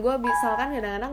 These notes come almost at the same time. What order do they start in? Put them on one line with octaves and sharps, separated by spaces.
B5 G#6 G#5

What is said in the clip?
gue misalkan kadang-kadang